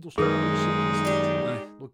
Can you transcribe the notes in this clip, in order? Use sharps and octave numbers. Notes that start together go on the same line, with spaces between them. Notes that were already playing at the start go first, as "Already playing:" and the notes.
F#2 D#3 G#3 D#4 G#4 A#4 B4
D4 G4